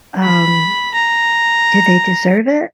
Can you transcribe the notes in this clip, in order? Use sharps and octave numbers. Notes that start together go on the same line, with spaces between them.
B5
A#5